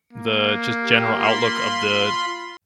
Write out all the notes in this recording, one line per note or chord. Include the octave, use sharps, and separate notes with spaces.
A#3
G4
F4 B5 C6